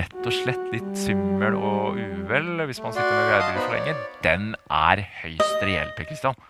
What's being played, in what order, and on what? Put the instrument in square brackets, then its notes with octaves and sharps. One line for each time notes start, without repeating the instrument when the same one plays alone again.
[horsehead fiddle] F#4
G3
[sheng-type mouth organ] A3
F#4 D5 C6
D#5 F5 A5 C6 D#6
B3 D#4 C5 B5
C#5 D5
[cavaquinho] D#5